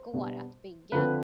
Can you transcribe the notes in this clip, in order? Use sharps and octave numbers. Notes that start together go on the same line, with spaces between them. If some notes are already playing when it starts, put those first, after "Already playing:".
Already playing: C5
B2 G3 B3 D4
D3 F3 C4 B4